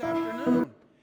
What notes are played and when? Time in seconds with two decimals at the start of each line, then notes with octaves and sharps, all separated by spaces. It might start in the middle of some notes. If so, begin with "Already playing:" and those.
0.03 E4
0.46 B3